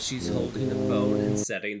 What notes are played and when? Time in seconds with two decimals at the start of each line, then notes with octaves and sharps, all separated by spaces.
0.19 F2 G#2
0.54 G#2 C3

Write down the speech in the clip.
she's holding a phone and setting